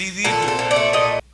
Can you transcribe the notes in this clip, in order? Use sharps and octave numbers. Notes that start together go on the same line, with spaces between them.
A#2 A4
C4
A4
A#2
D5
A3
A#2 D#5